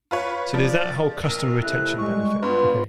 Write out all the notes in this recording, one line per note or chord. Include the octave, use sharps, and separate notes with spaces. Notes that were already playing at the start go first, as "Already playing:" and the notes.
F4 B4 C#5
F3 D5
A1 A#4
C3 A3 E4 F#6
G3 G#3 C#6
G2 B3 F4 B4 C6